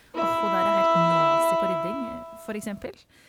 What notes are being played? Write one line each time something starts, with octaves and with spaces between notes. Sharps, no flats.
E4 E5